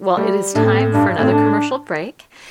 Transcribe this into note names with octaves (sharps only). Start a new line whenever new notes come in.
G3 A3
A2 D4
C4
B3
C4
G2 D4
A2 C4
D4